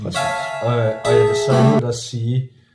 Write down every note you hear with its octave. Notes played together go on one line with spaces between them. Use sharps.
C#5 E5 F5 G#5 A5
G#4 E5 A5
A2 G3 A3 E4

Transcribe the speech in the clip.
Præcis. Og, og jeg vil så øvrigt også sige,